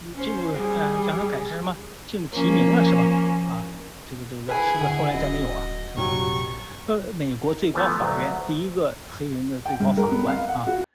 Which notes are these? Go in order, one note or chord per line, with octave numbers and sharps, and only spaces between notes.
C#4 C5
G3 G#4
F3 A#3 C#4
E4 G#4 B4 G#5
D3 F#5 G#5
D1 F#2 D#5
A#1 F#2 C3 F#3 G3 C#6
D#4 A#4
E3 F3 A3 B3
D2 F#3 B4 A#5
G5
G2
A#4
B3
F5
F#5
F#4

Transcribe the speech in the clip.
进入呃杨小凯是什么进入提名了是吧？啊，这个这个是不是后来再没有啊？是不是？呃，美国最高法院第一个黑人的最高法官啊。